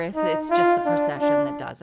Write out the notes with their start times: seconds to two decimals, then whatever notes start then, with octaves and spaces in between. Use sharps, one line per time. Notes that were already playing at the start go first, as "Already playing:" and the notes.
0.15 D#4
0.50 F4
0.85 D4
1.21 D4